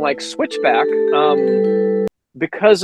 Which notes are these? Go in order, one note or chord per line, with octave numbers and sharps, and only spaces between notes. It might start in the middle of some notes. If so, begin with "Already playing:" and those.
Already playing: A3 B4
E4
D4 A4
A4
G4
A3 A4
G4
G3 A4
B4
A4
E4 B4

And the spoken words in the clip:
like Switchback, um, because